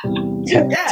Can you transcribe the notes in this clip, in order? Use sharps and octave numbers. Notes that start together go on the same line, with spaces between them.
E2 C3 G3
C3 G3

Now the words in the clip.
to, yes.